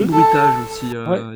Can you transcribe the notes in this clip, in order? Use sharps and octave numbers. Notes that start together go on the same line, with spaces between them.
A4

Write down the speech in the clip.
bons bruitages aussi, euh, Ouais.